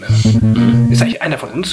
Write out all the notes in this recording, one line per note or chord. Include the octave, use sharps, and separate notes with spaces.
A2
A2 A3
A#3
A2 A3
B2 A#3
B2
B2